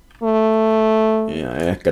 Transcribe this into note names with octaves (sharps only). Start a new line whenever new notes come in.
A3